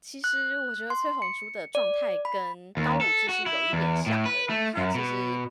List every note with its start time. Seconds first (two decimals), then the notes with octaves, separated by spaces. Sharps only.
0.24 F#6
0.90 C6
1.22 C#7
1.75 D5
2.25 B5
2.77 D#2
3.01 A4
3.29 F#4
3.46 E4
3.73 E2
4.06 A2
4.26 B4
4.50 A3
4.77 F#2
4.95 B2